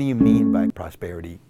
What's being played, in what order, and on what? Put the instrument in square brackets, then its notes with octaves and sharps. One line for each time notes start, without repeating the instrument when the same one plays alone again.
[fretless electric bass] B1 A3 C#4